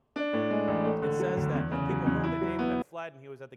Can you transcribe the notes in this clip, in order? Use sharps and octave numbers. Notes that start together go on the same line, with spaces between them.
D4
A2
G#3
A1
A3
D3
F#3
D2
E2
C#3
F#3
E2
E4
F#3
B3